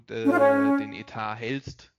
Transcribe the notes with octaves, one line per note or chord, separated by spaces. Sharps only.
C#4
F4
C#4